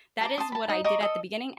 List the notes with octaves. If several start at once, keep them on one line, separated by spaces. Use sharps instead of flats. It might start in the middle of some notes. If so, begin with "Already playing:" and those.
A5 A#5 D6
A5 C6 D#6
A5 B5
D#4
D#5 A#5 C#6 D6
A4 D#5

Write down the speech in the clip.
that is what I did at the beginning.